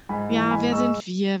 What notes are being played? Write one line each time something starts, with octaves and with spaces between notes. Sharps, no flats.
G#2 G#5 B5
E3
G#2 G#5 B5
G#3 C#6 E6